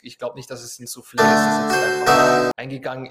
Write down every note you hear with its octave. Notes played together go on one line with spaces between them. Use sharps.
D3 A3 D4
F#4 C5
B2 D3 D#4 F#4 E5